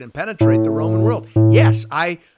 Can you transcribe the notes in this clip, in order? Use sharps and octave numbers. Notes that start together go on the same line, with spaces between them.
A2
A2